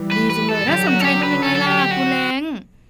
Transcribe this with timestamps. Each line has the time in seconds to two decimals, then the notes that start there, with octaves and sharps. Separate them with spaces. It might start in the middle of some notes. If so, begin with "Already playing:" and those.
Already playing: E3 G3
0.12 B4
0.30 B4
0.49 A4
0.67 D3 F#3 G4
0.86 F#4
1.00 A4
1.04 G4
1.23 B4
1.42 A4
1.55 A4
1.66 G4
1.91 F#4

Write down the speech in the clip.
ดีจังเลย ถ้าสนใจทำยังไงล่ะคุณแล้ง